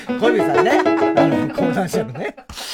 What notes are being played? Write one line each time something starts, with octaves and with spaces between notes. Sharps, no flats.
B3
D#4 F#4
E4 G#4
F#4 A4
D#4 F#4
E4 G#4
E4 G#4
C#4 E4
B3 D#4
C#4
B3
A3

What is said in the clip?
小指さんね。あの、講談社のね。